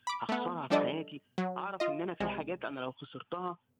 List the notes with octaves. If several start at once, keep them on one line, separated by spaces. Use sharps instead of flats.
B5 D6
A3 B3
F3 G3 D4 A4 D5 D#5
F#3
F4 D#5
C2 G#3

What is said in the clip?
هخسرها في حياتي؟ أعرف إن أنا في حاجات أنا لو خسرتها